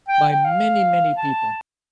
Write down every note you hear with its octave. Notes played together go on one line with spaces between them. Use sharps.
G5
G5
F5
A5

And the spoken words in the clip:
by many, many people.